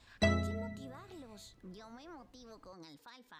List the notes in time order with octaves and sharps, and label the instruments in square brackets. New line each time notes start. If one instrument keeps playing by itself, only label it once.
[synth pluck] F2 A#2 G#3 [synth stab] E5 B6